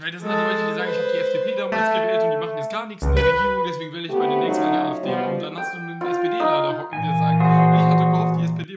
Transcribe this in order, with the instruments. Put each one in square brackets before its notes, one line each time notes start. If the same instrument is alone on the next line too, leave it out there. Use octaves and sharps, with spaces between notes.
[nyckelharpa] G#3 A4
B4 C5
[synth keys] A3
C#2
B4
[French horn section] A3 B3 C4 G4
F#3 A3 C#4 D#4 F4 F#4
B2 F3 G3
[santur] G5
F4
D#4
[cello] A#2 E3 [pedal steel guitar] G#5
[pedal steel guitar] F#4 G#4 C5